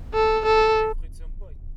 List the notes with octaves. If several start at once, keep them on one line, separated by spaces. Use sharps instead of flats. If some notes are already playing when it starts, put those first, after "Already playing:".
A4
A4